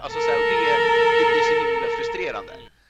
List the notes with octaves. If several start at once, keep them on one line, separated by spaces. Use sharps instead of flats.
A4 A#4